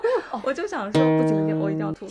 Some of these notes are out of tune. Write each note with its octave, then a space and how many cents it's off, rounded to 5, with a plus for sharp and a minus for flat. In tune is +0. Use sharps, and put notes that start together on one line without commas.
D#3 +25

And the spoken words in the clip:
我就想说，不行，一定我一定要吐槽。